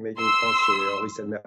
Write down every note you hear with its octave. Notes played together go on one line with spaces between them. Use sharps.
C6 E6